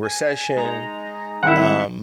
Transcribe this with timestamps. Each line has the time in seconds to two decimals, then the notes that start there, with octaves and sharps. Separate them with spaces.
0.03 G#5
0.56 G#3 D#4 A#5
1.43 D#3 G3 C4 E4 F#5